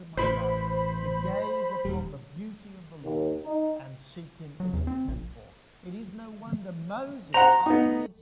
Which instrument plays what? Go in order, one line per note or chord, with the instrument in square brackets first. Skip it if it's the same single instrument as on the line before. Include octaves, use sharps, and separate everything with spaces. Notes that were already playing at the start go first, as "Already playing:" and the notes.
[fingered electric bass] A1 E3 [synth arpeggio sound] C5 B5
[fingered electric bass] D#1 G3
[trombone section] D#2
D#4
[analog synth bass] F#3
E2
C4
A#1
[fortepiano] C5 F#5 [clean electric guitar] A#5
[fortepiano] B3 D#4